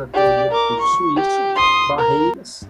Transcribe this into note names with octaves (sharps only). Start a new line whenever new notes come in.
G4 D5
A#4 D6
C#6
G4
C6 D#6
A#4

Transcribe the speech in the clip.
à teoria do queijo suíço, barreiras,